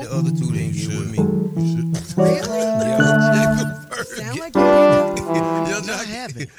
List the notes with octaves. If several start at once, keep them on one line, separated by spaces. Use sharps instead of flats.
D3 E3
D#3 F#3 G#3 A4
E3
E3 G3 F#4 C#5 D5
A3
D3 F#6
G3 D4 F4 B4
E3